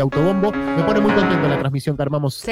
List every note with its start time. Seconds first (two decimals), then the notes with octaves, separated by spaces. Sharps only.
0.12 C#3 C#4
0.53 C#3 C#4
0.67 C#3 C#4
0.81 E3 E4
0.95 C#3 C#4
1.09 G#2 G#3
1.22 F#2 F#3
1.36 E3
1.48 E3